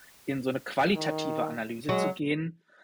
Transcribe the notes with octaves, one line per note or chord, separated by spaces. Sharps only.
D#3
F#3 G#3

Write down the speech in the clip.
in so eine qualitative Analyse zu gehen